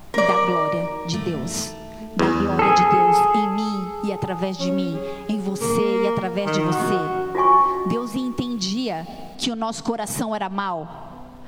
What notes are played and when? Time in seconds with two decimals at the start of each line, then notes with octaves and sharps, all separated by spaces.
0.14 A#4 D5
1.14 A3
2.19 E2
2.59 G#4 A4
4.60 C#4
4.93 G#4
5.61 A#3
6.46 D#3
6.72 F#4
7.35 F4 F#4 D#5 G#5 C#6